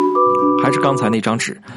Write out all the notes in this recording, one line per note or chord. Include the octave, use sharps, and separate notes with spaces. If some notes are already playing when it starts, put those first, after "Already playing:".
Already playing: D4 F#4 B5
B4 D6
D4
F#4
D4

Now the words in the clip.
还是刚才那张纸，